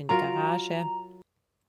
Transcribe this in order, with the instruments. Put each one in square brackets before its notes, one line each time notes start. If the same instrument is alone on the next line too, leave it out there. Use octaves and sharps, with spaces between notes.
[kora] F#3 F4 A#4 [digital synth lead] A#5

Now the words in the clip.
in die Garage,